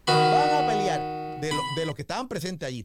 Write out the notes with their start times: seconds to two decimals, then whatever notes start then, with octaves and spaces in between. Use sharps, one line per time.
0.07 D#3 F#4 B5
1.51 B5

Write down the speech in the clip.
van a pelear de, los que estaban presentes allí.